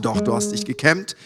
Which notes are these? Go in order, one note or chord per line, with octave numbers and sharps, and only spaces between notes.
G#3